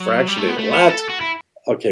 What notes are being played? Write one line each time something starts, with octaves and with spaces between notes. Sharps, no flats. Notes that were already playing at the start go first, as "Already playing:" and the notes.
Already playing: F#3
G3
A3
B3
A3
B3
A4
F#4
E4